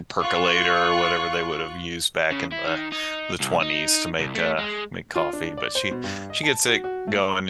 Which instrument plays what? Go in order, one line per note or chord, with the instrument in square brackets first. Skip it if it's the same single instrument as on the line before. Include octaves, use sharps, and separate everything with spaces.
[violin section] F4 C#6 F#6
[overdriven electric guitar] C#3
E4
D#3
D#4
C2
D#4
C2
A3
G#3
[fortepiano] F4
D4
D5
C5
B2
G2
D#5
A5
F#4
F#4
A3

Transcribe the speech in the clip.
a percolator or whatever they would have used back in the the 20s to make uh make coffee but she she gets it going